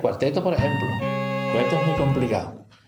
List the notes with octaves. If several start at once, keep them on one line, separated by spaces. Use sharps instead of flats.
A2 C3 G3 A#5
C3 G3 C4 G#4 C#5
F1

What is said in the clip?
Cuarteto, por ejemplo. Cuarteto es muy complicado.